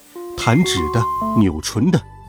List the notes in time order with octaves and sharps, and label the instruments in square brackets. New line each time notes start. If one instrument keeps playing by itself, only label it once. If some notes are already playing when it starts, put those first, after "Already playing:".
[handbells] F4
C7
F#4
C6
C6
A3